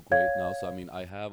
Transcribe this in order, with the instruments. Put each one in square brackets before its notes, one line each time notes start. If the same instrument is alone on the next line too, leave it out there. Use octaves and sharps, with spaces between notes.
[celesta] C#5 F5 G#6